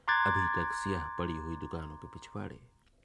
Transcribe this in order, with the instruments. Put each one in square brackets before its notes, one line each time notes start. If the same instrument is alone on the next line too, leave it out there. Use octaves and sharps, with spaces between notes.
[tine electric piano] A#5 C6 D6 F#6 G#6 A6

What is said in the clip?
अभी तक सियाह पड़ी हुई दुकानों के पिछवाड़े।